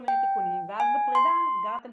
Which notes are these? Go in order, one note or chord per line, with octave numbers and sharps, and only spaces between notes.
G5
G#5
C6